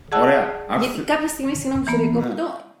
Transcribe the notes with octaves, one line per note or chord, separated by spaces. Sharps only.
G#4 D5 F#5 A5 E6 F#6
E3 A#3 B3